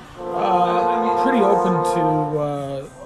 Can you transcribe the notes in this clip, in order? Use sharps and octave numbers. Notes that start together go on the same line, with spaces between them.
F3 A#3 B3 A4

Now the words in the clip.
uh, pretty open to uh,